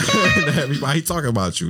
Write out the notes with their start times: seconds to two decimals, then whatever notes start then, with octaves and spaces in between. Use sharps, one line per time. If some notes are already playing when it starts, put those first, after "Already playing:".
0.09 C#5
0.24 D#5